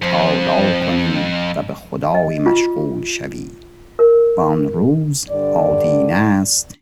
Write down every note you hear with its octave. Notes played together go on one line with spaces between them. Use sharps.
F2 F3
D#5
F4
A#4
G2 D3 D5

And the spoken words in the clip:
تعالی کنی و به خدای مشغول شوی. و آن روز آدینه است